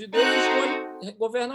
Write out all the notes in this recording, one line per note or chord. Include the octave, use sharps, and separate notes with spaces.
C4 D#4 F#4 A4 F#6